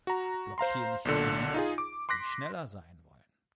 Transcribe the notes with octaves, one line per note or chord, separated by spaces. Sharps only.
F#4 A#5
C5 F5 A#5 C6
B1 A#2 D3
D#4 F4 G#4
D6
C6 D6 F#6 A#6 B6